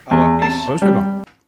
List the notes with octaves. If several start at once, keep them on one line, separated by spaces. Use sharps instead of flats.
E2
A5
G3